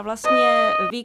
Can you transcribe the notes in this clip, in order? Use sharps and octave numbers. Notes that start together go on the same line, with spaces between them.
D#5